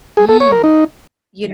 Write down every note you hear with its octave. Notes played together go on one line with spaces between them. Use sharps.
G#4
A4
C#5
A#4
D#4